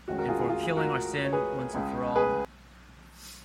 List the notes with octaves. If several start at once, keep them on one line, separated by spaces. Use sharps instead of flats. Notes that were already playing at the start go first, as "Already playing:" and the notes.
F2 D#3 G#3 C#4 F#4
F#4 A#4
F4 G#4
F4 G#4
F4 G#4
F4 G#4
F#4 A#4
C#5
G#4 B4
C#2 C#3 G#3
G#4 B4